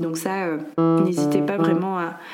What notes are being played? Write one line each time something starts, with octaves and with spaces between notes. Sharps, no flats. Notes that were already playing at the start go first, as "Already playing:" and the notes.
Already playing: E3
E3
D3
E3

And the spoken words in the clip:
Donc ça, n'hésitez pas vraiment